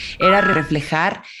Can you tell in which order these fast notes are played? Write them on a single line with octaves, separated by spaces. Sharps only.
E6 F6 B5 A6 G#6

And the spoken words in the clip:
era reflejar